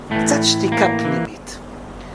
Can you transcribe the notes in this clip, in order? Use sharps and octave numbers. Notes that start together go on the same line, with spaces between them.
A2 E3 A3
A#3
E3